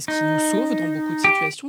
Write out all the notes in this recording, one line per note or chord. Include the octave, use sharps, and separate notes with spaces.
D#4
G4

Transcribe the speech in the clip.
ce qui nous sauve dans beaucoup de situations.